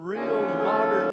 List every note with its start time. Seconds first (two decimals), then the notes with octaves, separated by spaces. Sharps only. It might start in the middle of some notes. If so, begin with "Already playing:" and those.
0.14 D#2 D3 F3 A3 C#4 G#4
0.57 A4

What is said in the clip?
real modern